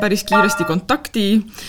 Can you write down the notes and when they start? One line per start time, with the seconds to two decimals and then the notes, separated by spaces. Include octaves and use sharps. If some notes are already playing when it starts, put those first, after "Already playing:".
Already playing: D#5
0.32 D#5 A5 D6 F6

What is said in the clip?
päris kiiresti kontakti